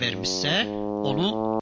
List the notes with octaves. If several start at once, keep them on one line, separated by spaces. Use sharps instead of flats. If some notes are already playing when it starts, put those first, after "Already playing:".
Already playing: F#2
G#2
A2